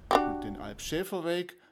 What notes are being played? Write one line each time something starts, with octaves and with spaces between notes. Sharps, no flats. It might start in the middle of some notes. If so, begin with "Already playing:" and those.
D4 F#4 G4